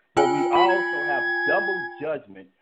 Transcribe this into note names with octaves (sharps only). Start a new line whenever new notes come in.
F4 G5 G#5
B5
G#6